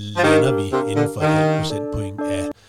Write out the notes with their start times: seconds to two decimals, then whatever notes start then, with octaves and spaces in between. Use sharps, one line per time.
0.17 F3
0.23 D#3 D4 G4 A#4 F5
0.72 C3 D4 G4 A#4 F5
0.96 D3
1.21 D#3 D4 G4 A#4 F5
1.70 D4 A4 D5
2.19 D4 A4 D5